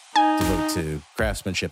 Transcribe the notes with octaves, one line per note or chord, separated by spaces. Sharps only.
D#4 G#5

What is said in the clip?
devote to craftsmanship.